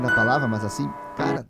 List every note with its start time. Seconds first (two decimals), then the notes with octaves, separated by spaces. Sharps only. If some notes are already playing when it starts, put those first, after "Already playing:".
Already playing: G2 E3
0.08 F#6
1.19 C#3 E3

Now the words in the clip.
da palavra, mas assim, cara,